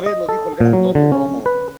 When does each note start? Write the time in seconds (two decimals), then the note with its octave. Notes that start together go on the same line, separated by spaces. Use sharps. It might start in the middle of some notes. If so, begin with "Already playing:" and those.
0.06 D#5
0.29 A4
0.60 A#2
0.73 F#3
0.95 D3
1.12 C#4
1.46 B4